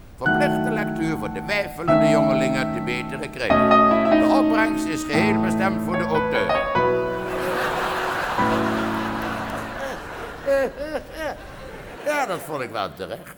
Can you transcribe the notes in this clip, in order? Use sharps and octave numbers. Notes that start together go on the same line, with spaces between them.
D#3 F#3 A3 E4 F#5 F#6
D#3 A3 C#4 E5 E6
B2 A3 C#4 D#5 D#6
D#5 D#6
E4 E5
E5
D#4 D#5
A2 E3 A3
C#5
B4
C#5
D#5
C#5
C#6
B2 F#3 B3 E4 B4 B5
A2 F#3 C#4 E4 B4 B5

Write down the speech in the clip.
Verplichte lectuur voor de wijfelende jongelingen de betere kringen. De opbrengst is geheel bestemd voor de auteur. Ja, dat vond ik wel terecht.